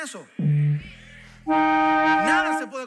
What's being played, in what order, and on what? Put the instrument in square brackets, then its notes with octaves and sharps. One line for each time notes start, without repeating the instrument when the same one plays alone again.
[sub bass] D3
E1
[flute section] D#4 G5